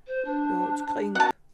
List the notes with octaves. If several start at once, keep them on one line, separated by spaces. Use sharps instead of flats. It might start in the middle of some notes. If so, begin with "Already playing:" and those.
C5
D4
F#4 F#5 A5